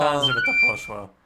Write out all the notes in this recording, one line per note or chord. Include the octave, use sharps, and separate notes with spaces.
G7
F6
F#6
D7